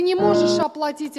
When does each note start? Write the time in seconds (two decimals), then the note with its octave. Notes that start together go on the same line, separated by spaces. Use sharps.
0.18 A#2 G#3 D#5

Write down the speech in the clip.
не можешь оплатить